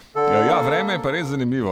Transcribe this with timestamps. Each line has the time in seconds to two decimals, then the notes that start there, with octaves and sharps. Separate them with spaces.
0.16 D3 A4
0.46 A#3